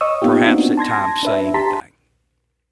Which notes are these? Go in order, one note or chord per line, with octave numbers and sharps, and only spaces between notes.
C#5 D#5 C#6 D#6 E6
A#3 B3 D#4 F4 G4
B3 C4 D4 D#4 F#4
A5 C6 G#6 A#6
D4 B4 E5
G4 A5 A#5 C6 B6